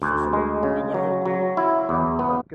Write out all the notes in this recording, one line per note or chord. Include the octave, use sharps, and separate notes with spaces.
D2
G#3
C#3
F#3
F#3
E4
E2
B3